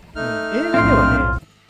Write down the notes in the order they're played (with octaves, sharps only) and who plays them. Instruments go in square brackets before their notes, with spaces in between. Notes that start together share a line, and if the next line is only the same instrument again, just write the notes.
[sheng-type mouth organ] A3 D#4 F6
[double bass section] B1 F2 A2 [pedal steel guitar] C4 D4 C6 [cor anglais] F4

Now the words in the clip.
うん、映画ではね